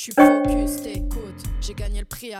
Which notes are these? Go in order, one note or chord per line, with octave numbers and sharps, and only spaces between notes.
D4 C5 C#5 D#5 G5 C#6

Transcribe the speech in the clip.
suis focus, t'écoutes. J'ai gagné le prix